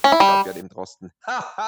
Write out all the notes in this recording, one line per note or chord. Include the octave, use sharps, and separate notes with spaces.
C#4
E4
G3